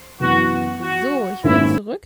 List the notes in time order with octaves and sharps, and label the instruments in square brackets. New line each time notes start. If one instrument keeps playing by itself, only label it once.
[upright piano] F#2 E3 B3 [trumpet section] F#4
[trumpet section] F#4
[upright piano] G#1 G#2 D#3 A#3 C#4 [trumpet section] E4